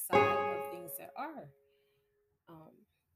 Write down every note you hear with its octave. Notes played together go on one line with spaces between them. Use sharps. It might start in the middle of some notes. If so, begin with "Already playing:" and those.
G#4 C#5